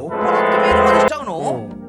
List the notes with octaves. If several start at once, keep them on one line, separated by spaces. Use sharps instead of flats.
A2 F3 G#3 C4 A4 B4